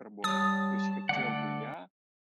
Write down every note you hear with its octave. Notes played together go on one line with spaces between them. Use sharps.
G3 C#5 A5 D#6
D3 A3 A4 D5 F#5